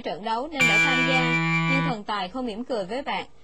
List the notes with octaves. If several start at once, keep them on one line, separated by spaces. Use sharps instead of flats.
E3 D7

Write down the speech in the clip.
trận đấu nên đã tham gia, nhưng thần tài không mỉm cười với bạn,